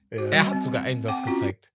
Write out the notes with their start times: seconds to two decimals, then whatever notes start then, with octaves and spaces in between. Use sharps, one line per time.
0.18 F#4
0.33 G3
0.53 C4
1.08 C4 F#5 G5 D6
1.27 C#4 F4 F#4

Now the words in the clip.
Ja. Er hat sogar einen Satz gezeigt.